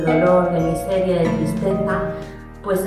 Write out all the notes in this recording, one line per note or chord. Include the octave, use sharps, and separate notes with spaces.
B3 E5 F#5 G#5
C#5 F5
A#2 D3 F3 A3 B5
G4 D#5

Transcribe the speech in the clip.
dolor, de miseria, de tristeza, pues